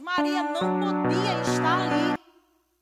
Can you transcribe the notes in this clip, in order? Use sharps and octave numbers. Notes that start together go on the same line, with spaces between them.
D4
F#3
B2
B2
D4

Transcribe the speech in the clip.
Maria não podia estar ali.